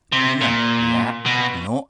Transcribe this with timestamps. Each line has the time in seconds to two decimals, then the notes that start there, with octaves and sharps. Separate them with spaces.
0.12 C3
0.41 A#2
1.26 B2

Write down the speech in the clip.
เพื่อนและโน